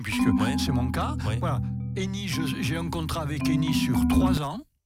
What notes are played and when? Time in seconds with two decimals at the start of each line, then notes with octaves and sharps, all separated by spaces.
0.12 B3
0.19 G3 C4
0.47 E2
0.72 E2
1.00 B2
1.27 B2
1.53 G3
1.80 B2
2.07 G3
2.33 G3 C4
2.61 E2
2.87 E2
3.14 C3
3.40 E3 C4
3.67 G3 B3
3.94 D2 B3
4.11 C4
4.21 C3